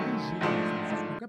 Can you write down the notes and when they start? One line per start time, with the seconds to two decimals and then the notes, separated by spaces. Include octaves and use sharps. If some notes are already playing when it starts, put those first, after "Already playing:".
Already playing: F#2 D#3 F#3 A3
0.41 A#1 G#2 F3 A3 D4
0.90 G#2 F3 A3 D4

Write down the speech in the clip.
é um gênio que faz isso. Qualquer